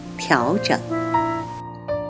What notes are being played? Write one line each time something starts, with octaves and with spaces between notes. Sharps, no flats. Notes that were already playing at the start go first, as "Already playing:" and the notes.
A5
C5
E4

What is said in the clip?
调整。